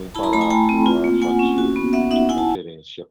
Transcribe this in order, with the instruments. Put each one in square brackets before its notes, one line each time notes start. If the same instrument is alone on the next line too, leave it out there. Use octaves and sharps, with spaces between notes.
[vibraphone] E4 A5 B5
A#5 C6
A3 A5 B5
G#5 A#5
A3 G5 A5
C4
F4
A#3
A#3 F#5 G#5
C#4
F#4
B3
B3 E5 F#5
D#4 E5 F#5
E4 F#5 G#5
A5